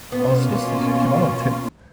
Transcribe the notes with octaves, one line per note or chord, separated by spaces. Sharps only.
B2 A#3 B3 C#4 F4